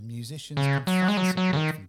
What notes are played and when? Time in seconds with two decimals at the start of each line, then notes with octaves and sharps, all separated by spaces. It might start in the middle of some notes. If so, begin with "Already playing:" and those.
0.57 C#3
0.87 F#3
1.08 G#3
1.17 F#3
1.37 F#3
1.53 C#3
1.57 D#3